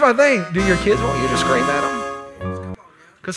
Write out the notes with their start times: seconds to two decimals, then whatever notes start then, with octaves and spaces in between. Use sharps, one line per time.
0.18 F#3 D#5
0.58 A#1 G3 A3 C4 E4 C5 D#6
0.91 B1 E2 F4 G#4 C#5
1.33 F3 C4 E4 G#4
1.72 C#4 C6
2.41 F#2 C#5 D6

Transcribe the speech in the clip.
my thing do your kids want you to scream at them? Because